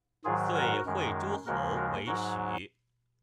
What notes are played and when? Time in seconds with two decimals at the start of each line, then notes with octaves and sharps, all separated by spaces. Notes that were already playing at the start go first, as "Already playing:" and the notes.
0.25 G#2 D#3 F#3 F4 G#4
0.55 F#4 A#4
0.86 F#2 D#3 G#3
1.46 D#2 C#3 F3 G#3 F#4 A#4
1.77 F#4 A#4
2.07 G#2 F#3 F#4 A#4